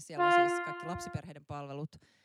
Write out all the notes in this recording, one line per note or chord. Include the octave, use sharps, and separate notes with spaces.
F4